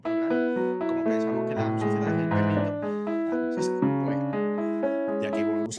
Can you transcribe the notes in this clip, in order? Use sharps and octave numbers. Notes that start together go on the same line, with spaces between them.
E4
B3
F#3
E4
A3
B2
A2
G#3
E3
G#2
D4
G#3
E4
B3
F#3
C#3
D4
G#3
E4
C#4
G#3
E4